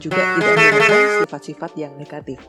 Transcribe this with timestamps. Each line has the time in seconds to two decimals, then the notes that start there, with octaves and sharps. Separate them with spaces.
0.11 F#3
0.41 G#3
0.57 A3
0.72 G#3
0.80 A3
0.89 G#3